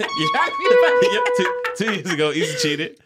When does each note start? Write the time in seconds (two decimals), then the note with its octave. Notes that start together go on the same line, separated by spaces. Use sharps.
0.08 C#6
0.65 B4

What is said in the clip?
Yeah. Trying to be funny. yep. Two, two years ago, Issa cheated.